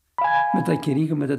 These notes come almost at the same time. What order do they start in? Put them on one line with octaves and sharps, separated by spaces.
B5 F5 G#5 G#6